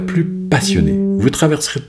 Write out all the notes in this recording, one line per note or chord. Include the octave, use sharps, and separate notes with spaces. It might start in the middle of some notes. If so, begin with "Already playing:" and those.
Already playing: F#3
G3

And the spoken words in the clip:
plus passionnée vous traverserez